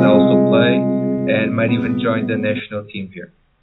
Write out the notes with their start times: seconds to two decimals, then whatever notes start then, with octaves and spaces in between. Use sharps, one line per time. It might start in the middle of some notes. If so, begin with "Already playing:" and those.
Already playing: C3 G3 G#3 C4 F4 G#4
1.68 B3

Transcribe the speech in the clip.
I also play, and might even join the national team here.